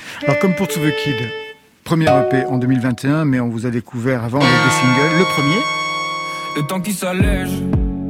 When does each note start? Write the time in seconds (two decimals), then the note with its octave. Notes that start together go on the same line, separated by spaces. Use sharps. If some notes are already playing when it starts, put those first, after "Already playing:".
0.22 D4
0.67 A4
2.07 F#4 D#5
4.40 D#3 F3 C#6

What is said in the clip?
Alors comme pour To The Kid, premier EP en 2021, mais on vous a découvert avant avec des singles. Le premier, Le temps qui s'allège,